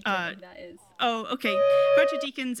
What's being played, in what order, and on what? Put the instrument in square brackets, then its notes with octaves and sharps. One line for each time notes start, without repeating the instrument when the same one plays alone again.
[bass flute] C#5 [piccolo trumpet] D#5